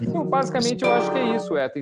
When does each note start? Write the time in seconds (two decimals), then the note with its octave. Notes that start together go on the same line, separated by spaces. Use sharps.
0.06 D#3 F3 F#3 F#4
0.84 D3 F#3 D#4 F4 G4 G#4 D5 G5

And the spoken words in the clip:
Então, basicamente, eu acho que é isso, Ethan.